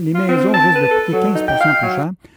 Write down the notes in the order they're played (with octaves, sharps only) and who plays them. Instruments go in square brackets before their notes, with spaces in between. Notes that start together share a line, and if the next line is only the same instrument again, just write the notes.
[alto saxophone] F4
C4
A5
B4
A4
F#3
D#4
G5
F5
F#3